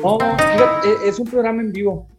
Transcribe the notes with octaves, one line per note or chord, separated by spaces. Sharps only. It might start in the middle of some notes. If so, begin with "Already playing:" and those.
C4
D#4
E4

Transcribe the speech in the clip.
No, fíjate, e, es un programa en vivo.